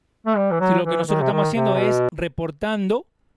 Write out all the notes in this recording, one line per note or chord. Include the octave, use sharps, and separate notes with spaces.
A3
G3
E3
F#3
E3
D#3
C3
D#3
C3
C3
B2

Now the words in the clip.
Si lo que nosotros estamos haciendo es reportando